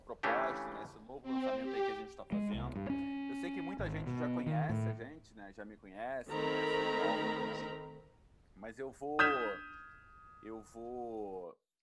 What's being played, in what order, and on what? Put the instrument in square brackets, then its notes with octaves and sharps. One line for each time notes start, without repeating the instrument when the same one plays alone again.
[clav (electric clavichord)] C#3 E3 A3 C#4 D4 G4
[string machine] C4
G4
[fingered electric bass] G#3
C2
G2
C#4
G#1
B2
D#3
A2
[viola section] D#3 A3 C4 A#4 A#5 B5
[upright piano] D#6 F6 G6 G#6 B6 E7